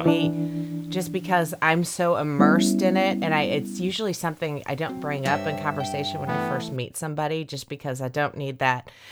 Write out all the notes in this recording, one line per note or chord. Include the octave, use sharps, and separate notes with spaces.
E3 D4
G3 B3 C#4 E4
F#3 C4
G2 G4 C5 C#5 E5 G5
G5
E3 A3 B3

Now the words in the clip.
maybe just because I'm so immersed in it and I it's usually something I don't bring up in conversation when I first meet somebody just because I don't need that.